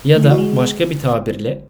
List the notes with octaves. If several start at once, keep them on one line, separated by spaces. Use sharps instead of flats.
A3
E3
F#4
G#3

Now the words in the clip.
ya da başka bir tabirle